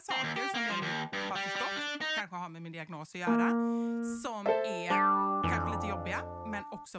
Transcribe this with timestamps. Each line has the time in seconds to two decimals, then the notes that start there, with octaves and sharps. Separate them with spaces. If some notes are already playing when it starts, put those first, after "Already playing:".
0.11 C4
0.24 D#2
0.36 G4
0.54 A#3
0.70 F3
0.82 D#2
1.13 G2
1.35 G3
1.56 G3
1.76 D4
2.01 D#4
3.27 A#3
4.46 A4 C5 E5 A5
4.90 G3 D4 D5
5.44 F2 E3